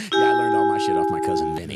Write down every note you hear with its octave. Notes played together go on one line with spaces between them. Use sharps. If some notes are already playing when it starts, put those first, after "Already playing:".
E4 G4 G#5